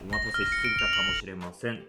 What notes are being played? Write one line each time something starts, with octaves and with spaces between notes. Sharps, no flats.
A#6
F6
C#7
D7
F7
F#7